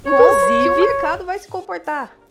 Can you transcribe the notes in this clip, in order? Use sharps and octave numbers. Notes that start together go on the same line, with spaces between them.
C#5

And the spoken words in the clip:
Inclusive, Como que o mercado vai se comportar?